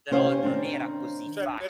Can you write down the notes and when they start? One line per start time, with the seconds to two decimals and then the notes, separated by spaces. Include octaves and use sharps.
0.11 C3 C#4 E4 C5 C#5 F5
0.42 D#3 C4 D4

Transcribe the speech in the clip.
però non era così cioè, facile.